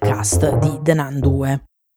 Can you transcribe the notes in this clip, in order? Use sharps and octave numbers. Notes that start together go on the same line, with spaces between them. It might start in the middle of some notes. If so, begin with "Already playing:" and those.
G#2
F2
G2
G#2
A#2
D#3
F2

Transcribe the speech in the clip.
cast di The Nun 2.